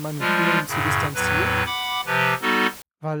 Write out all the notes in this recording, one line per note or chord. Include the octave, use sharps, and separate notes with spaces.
F3 G3 G#3 F4
F#2 A2 C#3
E2 A2 F#3 B4
F#5 B5 D6
C3 F3 G4 B4
G3 B3 D#4 F#4 A4